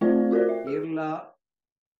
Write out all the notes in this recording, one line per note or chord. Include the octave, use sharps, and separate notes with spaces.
A3 C4 F4 C5 D5
F4 F#4 A#4 C5 D5
E5
G#4